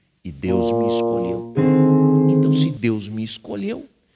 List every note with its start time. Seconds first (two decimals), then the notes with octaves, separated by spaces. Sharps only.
0.46 A#2
1.57 D3 D#3 C4 G#4